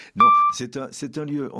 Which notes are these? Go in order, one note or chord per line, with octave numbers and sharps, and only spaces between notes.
D6